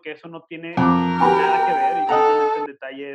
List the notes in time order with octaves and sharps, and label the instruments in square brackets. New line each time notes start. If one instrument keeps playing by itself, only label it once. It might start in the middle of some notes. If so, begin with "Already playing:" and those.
[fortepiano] F2 D6 [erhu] A#4
[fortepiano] B3 F#4 G4 [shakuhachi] G5 [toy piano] G#5 B5
[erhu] A4 [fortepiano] D#5 F#5 A#5